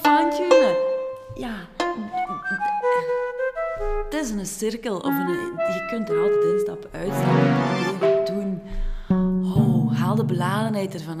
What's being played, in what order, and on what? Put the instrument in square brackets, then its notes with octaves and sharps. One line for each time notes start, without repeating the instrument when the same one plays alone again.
[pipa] D4
C5
F4
[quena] F#5
D6
G6
G#5
B4
B4
C5
E5
G#4
[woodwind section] C#4
F4
E5
G#4
[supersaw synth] C#3 E3 F#3 A#3 B3 C#4
A5 C6 D6 A6
[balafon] G4 E5
[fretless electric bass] F#3
B2 D3 A3 A#3